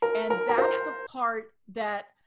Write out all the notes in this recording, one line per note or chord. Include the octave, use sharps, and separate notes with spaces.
A#4
A#4
A#4
C5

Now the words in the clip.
And that's yeah. the part that